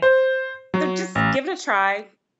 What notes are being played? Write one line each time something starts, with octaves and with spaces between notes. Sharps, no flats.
C5
F#3
A1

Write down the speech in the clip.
Uh, so just give it a try.